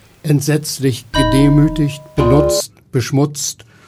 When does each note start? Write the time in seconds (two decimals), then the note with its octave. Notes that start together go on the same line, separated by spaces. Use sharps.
1.14 D#1 D#4 D#5 B5 G6
2.18 C#2 G3 G#3 F4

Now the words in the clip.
entsetzlich gedemütigt, benutzt, beschmutzt